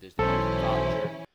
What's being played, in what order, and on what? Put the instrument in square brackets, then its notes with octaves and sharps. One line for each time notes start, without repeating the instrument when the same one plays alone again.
[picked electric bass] B1 [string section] E3 C#4 E4 [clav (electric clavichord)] A4 [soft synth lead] C5